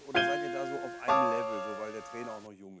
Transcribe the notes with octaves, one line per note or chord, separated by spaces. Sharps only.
F4 F5 G6 G#6 D#7 G7
C#5 F5 A5 D6 D#6